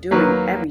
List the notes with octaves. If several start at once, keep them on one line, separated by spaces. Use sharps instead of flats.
D#3 F#3 A#3 B4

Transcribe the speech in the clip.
doing every